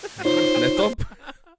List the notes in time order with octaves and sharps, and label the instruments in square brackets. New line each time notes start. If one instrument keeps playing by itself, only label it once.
[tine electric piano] D#4 F4 C#5 [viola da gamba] C5